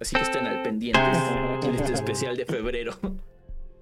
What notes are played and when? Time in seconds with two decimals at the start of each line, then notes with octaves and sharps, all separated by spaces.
0.15 C4 A4
0.94 C3 G#4 C5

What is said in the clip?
Así que estén al pendientes en este especial de febrero.